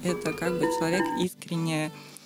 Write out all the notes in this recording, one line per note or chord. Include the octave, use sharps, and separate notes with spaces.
G#4
A4
B4
E4
D4
E4